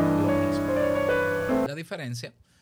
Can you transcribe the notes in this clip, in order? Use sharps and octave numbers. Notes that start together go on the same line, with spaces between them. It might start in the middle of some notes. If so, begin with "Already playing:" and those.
Already playing: G2 E3 A3 D4 D#5
C#5
C5
D5
C#5
C#5
B4
A3 C4